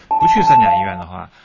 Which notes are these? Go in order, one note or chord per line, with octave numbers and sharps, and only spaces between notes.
A5
A5
F5